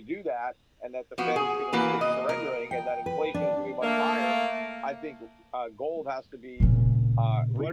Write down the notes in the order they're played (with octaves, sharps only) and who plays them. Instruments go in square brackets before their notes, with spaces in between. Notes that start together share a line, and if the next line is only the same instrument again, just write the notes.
[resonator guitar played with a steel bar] F3 B3 F#4
G#4
E3 A#3 F#4 B4
D#5
A#4
[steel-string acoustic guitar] G5
B4
D4
[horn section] A3 A#3
[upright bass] A#2 C#3